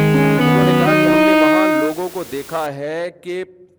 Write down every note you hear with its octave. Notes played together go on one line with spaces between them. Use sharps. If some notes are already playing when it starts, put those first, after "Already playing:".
Already playing: D#3 G#3
C#4
D#3 B3
F#3
F#3 D#4
E4